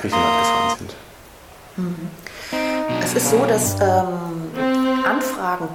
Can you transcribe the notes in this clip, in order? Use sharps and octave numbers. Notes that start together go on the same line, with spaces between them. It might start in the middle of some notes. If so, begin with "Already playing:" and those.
A#3 A#5 C6 D#6
C4 D#4
B2 F#3 D4
C#3
G2 G3
C4